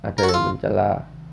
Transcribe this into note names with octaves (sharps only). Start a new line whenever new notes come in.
A#4
F#4
A4
F4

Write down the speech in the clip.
ada yang mencela